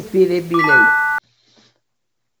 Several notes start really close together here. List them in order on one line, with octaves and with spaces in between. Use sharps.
D6 B6 A5 F#6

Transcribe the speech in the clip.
فيليبي ليا